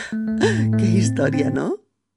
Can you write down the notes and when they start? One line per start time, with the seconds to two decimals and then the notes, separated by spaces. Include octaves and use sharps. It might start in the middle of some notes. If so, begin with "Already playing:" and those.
0.12 A3
0.27 A3
0.43 A2
0.58 A2
0.73 A3
0.89 A2
1.04 C4
1.19 D3
1.34 C4